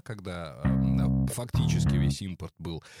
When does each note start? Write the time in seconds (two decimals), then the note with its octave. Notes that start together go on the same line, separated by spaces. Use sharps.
0.64 C2
1.54 D#1
1.86 C#2